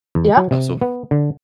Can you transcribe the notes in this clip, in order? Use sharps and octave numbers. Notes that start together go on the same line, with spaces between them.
E2
F#3
C3
B3
D3